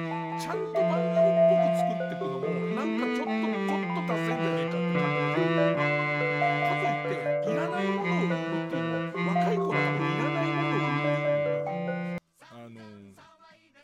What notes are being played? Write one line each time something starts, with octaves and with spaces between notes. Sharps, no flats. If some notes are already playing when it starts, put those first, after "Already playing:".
Already playing: E3
A5
A5
A4
F3 E5
B4
E5
E5
F5
F5
C5
G4
F3 A4
A4
A3
E4
B3
A4
A3 G5
A4
G3
G5
F3
B5
E3 B4
G5
E3
B4
F3
B4
D3 B4
B4
E3 F4
D5
D3 C6
C6
B4
F5
F5
F5
B4
D5
E3 A4
B5
G3
B5
F3
B5
E3 C5
E4
E3 C5
C5
F3 G4
F5
G4
D3
B4
D3 E4
E4
E4
E4
B5
D5
D5
B4
F3 G5
C5